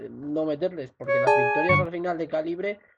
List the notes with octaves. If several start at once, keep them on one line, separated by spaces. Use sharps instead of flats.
C#5
G#4 D5 G#5 A5
G2 D3 C#6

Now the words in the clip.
No meterles, porque las victorias al final de calibre